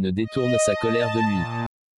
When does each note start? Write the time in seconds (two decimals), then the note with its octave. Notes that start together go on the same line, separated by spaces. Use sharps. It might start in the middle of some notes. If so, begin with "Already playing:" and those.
0.23 D#5
0.74 A5
1.30 A#2